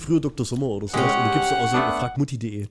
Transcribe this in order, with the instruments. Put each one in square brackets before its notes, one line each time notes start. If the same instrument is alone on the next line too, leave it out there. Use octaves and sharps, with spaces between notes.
[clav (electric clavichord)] G#3 [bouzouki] C#4 G4 [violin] F#5
[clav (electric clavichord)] A3 B3 D4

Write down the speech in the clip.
früher Dr. Sommer oder sowas? Ja. Oder gibst du auch so fragmutti.de?